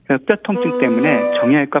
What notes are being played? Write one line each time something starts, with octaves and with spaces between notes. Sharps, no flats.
B3
D5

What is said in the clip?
그뼈 통증 때문에 정형외과